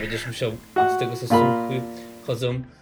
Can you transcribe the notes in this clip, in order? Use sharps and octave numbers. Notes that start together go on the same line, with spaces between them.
F#4 F#5 C#6
A#2 F4 A#4 B5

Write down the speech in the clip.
będziesz musiał z tego co słuchy chodzą